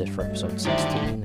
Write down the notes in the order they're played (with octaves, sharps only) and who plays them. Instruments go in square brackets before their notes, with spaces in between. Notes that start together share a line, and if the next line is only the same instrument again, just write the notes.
[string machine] F#3 A3 [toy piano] D#5
[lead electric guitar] D3 [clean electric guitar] D#3 G4 D5 [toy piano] E4 C5 E5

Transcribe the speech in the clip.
it for episode 16.